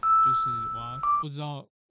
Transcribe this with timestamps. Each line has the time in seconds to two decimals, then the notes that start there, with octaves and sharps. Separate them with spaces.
0.03 E6
1.03 D6